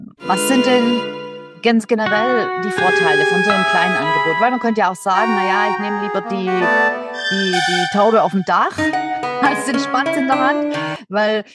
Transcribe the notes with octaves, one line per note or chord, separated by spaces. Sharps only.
D3 G#3 F4 B4 F6
F#4 F#5
G4 G#4 G#5
G#4 E5 E6
B5
F#4 G5 A#5
G#4
A#3
F#4 G4 F#5
A3 B3 D5 A5
G6 A6
F#5 G5
D#4
F#5
B3
G#3
C#4
E4
D4
D#3